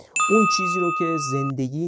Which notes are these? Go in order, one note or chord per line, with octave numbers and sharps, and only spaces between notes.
D#6 E7